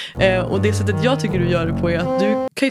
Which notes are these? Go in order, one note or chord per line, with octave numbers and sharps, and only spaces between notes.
A#1
G2
D#3
F1
F#1
C4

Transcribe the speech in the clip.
Eh, och det sättet jag tycker du gör det på är att du kan ju